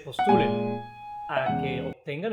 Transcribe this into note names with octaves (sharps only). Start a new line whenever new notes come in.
F#5
A#2 G#3 G#5
E5
E2 C#3 G#3 F#5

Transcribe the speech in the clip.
postulen a que obtengan